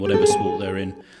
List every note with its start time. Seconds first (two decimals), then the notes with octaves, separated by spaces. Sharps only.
0.06 G4
0.14 A4
0.22 G#4
0.30 G#5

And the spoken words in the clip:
whatever sport they're in,